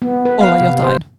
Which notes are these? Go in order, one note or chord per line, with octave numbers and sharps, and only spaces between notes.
B3
B4
F5
C3
C5